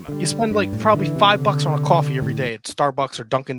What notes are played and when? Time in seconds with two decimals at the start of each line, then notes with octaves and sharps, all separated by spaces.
0.08 D3 G3
0.51 G2 G3
0.73 A2
0.94 D3 E3
1.16 C3
1.36 D3
2.22 A2